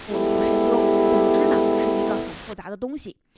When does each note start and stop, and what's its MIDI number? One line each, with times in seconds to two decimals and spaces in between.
0.10 2.28 55
0.10 2.28 56
0.10 2.28 59
0.10 2.28 64
0.10 2.28 67
0.10 2.28 69